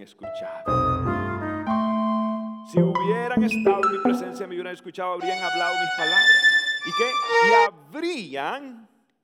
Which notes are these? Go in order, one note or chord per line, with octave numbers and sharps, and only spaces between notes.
E5
F1 B1 C5 D#6
G2 A3 F4
D#4
A3 G5 C6 C#6
F3
B5
A3
D#7
G4
E6
B3
F#5
A6
D6
A#4